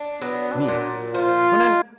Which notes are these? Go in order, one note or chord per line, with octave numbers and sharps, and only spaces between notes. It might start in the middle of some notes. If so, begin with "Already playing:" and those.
Already playing: D4
F#3 B3
D4
A#2
F3 F4
D#4